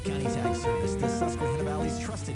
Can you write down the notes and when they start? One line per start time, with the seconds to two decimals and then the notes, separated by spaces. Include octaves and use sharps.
0.05 G3
0.25 A#3
0.44 F4
0.64 A#4
0.83 G3
1.02 A#3
1.21 F4
1.40 A#4
1.60 G3
1.79 A#3